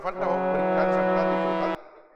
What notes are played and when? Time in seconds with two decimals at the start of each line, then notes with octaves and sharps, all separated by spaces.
0.17 C#3 F#3
0.53 E3
0.88 E3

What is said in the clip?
falta brincar, saltar, disfrutar.